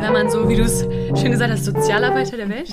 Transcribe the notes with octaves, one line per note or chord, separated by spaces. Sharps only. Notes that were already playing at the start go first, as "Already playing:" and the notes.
Already playing: G2 D#3 G3
B4
A#4
C#2 B2 F#3
F#2 C#3 E3 G3
F#2 D3 F#3 A4
G#4
G4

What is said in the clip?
Wenn man so, wie du es schön gesagt hast, Sozialarbeiter der Welt.